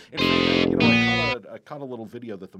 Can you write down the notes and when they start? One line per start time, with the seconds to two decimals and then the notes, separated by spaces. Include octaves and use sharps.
0.19 F1 C5 D#5
0.81 A#1 A#2 B3